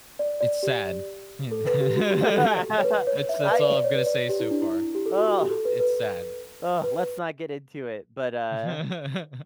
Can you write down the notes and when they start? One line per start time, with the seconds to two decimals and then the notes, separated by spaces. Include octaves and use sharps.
0.19 D5
0.41 D5
0.63 G4
1.51 A4
1.67 B4
1.81 G4
1.96 F#4
2.11 G4
2.25 A4
2.78 C#5
2.84 B4
3.07 C#5
3.29 E5
3.40 D5
3.51 B4
3.62 D5
3.73 D5
3.84 C#5
3.95 B4
4.06 D5
4.29 G4
4.40 E4
4.51 D4
4.61 E4
4.73 E4
4.95 G4
5.06 A4
5.18 F#4
5.28 F#4
5.40 G4
5.51 A4
5.65 B4
5.80 B4
6.83 B4